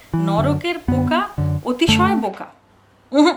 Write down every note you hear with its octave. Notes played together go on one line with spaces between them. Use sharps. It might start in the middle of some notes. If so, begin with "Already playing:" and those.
E3
F#2 D3
F#2 D3 B3
F#2 D3
F#2 D3 A3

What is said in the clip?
নরকের পোকা, অতিশয় বোকা।